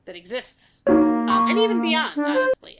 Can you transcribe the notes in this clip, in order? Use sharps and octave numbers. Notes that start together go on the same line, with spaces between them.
A#3 D#4 F#4 C#5
C#6
D4
C5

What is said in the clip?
that exists, um, and even beyond. Honestly,